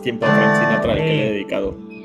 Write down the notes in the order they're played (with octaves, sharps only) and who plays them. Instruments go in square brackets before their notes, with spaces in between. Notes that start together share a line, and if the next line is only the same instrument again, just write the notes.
[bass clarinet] D3 [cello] E3 G#3 [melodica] A3 D5 [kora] C4 D4